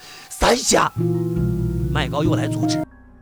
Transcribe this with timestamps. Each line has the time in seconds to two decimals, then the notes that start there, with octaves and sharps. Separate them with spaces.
0.96 A#2 E3 F4
1.36 B1 G3
1.80 C#3
2.25 A#2 D#3 D#4
2.63 D#4 F5